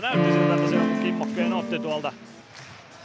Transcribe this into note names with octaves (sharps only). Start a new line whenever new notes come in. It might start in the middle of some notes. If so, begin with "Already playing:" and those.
D3 F3
A3 C4
G3 A#3